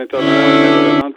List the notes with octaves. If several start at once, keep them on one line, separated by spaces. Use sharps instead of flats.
D3 C#4 E4